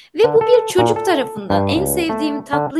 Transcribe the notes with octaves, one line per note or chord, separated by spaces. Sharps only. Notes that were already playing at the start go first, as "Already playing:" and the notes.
D3
A4
A#2
A4
G2
C#2
A3
D3